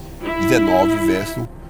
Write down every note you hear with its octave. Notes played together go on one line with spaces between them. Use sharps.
E4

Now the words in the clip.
19, verso